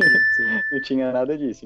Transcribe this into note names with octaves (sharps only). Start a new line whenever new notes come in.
A6